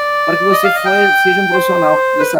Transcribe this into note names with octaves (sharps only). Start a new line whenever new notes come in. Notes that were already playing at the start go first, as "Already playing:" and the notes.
Already playing: D5
D#5
F5
D#5
G5
C5
B4